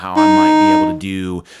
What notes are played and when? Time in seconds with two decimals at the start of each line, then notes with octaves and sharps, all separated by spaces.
0.17 D#4